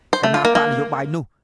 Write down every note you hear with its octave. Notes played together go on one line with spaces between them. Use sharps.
C5
A3
F4
A#3
A#3